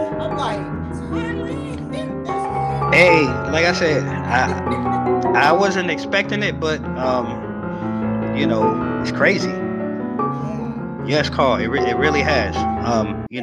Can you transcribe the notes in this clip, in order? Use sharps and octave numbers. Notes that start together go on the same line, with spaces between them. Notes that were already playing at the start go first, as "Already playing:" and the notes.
Already playing: G2 D#4 D#5
G#1
G3 G#4 G#5
D3
E2
F1
E3
C3
D3
D#2
C4
G3
C3 G4 G5
C#2 G#5
G4 G5
C#2
G#4 G#5
F3
C#3 A4 A5
F#2
F#2
F#3
C#3
F2
F2
F#3
B2 G#4 G#5
B1 G4 G5
C4 F#4 F#5
G3 F4 F5
F3 G4 G5
G#2
C#4
G#3
C#3
E2
A#3
F3
G#2 G#4 G#5
A1
G#3
F3
A2
A1
A1
E3
B2 A4 A5
B1
B1
G3
F#3
A2
D4
B3
C#3 G#4 G#5
D2
A#3
F3
C#3
E2
B3
F#3
C3 F#4 F#5
E2
G4 G5
E2
G#4 G#5
D#3
A2 G4 G5
A#1
A3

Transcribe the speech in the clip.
I'm like, Thailand? That's huge. Hey, like I said, I I wasn't expecting it, but um, you know, it's crazy. Yeah. Yes, Carl. It, re- it really has. Um, you yes.